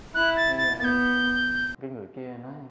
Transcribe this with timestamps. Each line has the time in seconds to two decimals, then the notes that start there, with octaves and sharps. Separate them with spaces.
0.14 E4 F#6
0.36 A6
0.57 A6
0.79 B3 A6
0.84 G6